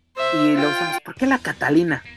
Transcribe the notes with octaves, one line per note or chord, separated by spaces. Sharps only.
C5 E5
F4 G5